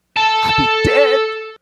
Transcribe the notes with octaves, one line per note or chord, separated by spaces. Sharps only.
A4 A5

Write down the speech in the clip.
I'd be dead.